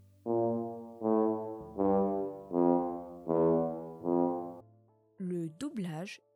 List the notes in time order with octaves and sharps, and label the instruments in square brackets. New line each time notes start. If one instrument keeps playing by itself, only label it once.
[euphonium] A#2
A2
G2
F2
E2
F2